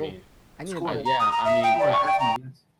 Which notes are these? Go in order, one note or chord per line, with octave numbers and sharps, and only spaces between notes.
A#5
D#6
A#5
E5
G5
D5
C#6
G5
A#5